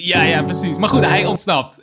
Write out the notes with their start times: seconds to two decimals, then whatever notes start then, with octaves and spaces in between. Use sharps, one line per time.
0.14 G2 D3 F#3 C#4
0.90 F#1 F#2 D3 F#3